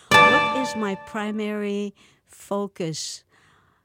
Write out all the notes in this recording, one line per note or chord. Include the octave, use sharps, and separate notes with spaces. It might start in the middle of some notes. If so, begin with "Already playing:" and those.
D5 A5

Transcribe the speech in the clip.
What is my primary focus?